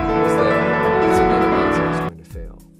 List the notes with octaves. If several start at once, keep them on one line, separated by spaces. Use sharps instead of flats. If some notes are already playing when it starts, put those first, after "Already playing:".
Already playing: F#1 D3 E4
A4
E3
B4
F#1 D5
E5
D5
F#2 B4
A4
B1 A4
F#4
E4
F#3 F#4
B1 E4
E4
B2 D4
E3